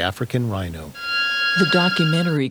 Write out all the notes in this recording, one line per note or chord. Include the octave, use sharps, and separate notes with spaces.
F6 G#6